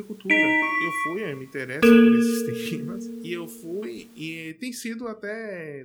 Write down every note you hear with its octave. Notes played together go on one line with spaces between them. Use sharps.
D#4 B6 D7
C#6
A#3 A4 A#4 G#6 D7 E7